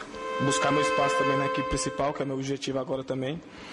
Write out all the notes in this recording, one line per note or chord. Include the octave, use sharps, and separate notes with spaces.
A4 C5